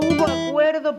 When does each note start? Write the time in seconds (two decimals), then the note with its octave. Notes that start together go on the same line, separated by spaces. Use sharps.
0.02 D5
0.10 D4
0.19 G4
0.27 E4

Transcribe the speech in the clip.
hubo acuerdo